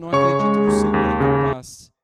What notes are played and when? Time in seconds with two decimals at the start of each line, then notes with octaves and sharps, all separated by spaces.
0.13 C#3 C#5 C#6
0.39 G#3
0.67 D#2
0.94 D#2
1.20 C#3